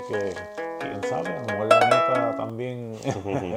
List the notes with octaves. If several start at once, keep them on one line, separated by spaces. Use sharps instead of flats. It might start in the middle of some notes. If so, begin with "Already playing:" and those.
Already playing: B3
G#3
G#3
E3
C#3
B3
G#3
G#3
A#3 E5
F#5
E3 E5
C#4